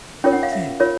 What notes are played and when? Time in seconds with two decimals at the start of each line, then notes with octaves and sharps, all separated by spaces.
0.24 C#4 F4 A#4 C#5 G5
0.33 F#5
0.43 F5
0.52 E5
0.80 F4 A#4 C#5